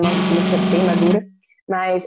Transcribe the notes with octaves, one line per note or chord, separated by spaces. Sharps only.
F#3 G#3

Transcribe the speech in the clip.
uma música bem madura, mas